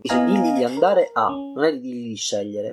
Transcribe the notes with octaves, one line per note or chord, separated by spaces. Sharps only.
B3 E4 D#5 F5 G#5 A#5
A#4
C#4